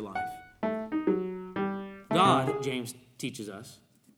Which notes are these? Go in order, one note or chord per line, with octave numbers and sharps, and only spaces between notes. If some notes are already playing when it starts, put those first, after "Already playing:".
F#5
A3
D#4
F#3
G3
A3
C3
G#4